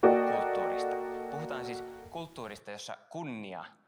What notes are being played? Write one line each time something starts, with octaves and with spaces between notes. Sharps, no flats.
A#3 F#4 A4 D5 D#5 G5